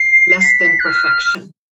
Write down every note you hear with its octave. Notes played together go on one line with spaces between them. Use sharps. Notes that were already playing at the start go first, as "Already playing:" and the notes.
Already playing: C7
B6
F#6
F6